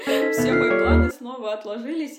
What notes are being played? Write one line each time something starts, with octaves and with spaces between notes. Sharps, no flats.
C#4 A4 C5 D#5
D#4 B6
D#2 B2 B3 E5
F4 F6 C7
G3 C#5
D#2